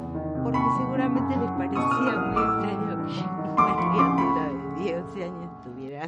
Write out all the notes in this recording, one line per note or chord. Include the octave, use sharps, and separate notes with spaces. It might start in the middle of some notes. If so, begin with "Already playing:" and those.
Already playing: E2
D#3
C3
D#2 B5 C#6
F#3
C#3
F#2
F#3
C#3
B2 C#6 D#6
D#6 F6
A#3
D#6 F6
F#3
A2 D6 E6
G3
E3
G2
F#3
D#3
D2 C6 D6
F3 B5 C#6
C#3 C6 D6
D2 B5 C#6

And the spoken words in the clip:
mm, Porque seguramente les parecía muy extraño que una criatura de 10, 11 años estuviera